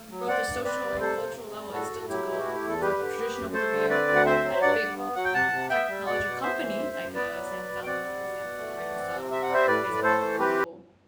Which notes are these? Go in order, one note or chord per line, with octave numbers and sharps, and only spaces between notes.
F#3
C4 D5 F#5
G2
C4 B4 D5
G3
C3 A4 C5
C3
C4
G3
A2 F#4 A4
A2
F#3 E4 G4
B2
F#4
A3
G4
E2 A4
G3 G4 B4
D3
B3
F#2
A3 A4 C5
D3
C4 B4 D5
D2
F#5
C4 C5 E5
F#3
G2 D5 F#5
G2
B3
F#3 F#5
G5
C3 F#5 A5
C3
B3 E5 G5
G3
B2 D5 F#5
B2
B3 C5 E5
E3
F#2
F#2
B3 B4 D5
F#3
B2
B2
G5
C4 D5 F#5
G3
B2
B2
A3
E3
C4
C3
C4 E5
F#5
G3 C5 E5
A2 B4 D5
A2
A3 A4 C5
E3
C4 G4 B4